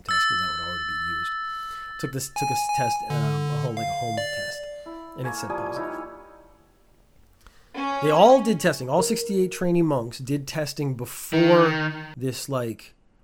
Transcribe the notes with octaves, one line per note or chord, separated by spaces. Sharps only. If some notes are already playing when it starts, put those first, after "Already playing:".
E6 A6
G#5
G#5
D3
F5
D5
E4
A#3 A#4 G#5 C#6
F3 G3 G#5 D#6
D#4 E4 C#5
C#4
A#4
D#3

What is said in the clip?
test because that would already be used. Took this took a test, um, a home like a home test, and it said positive. They all did testing. All 68 trainee monks did testing before this like